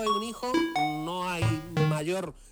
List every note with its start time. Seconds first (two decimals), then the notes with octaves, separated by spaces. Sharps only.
0.07 C#6
0.54 E4
0.76 F#5
1.42 A2
1.77 D#3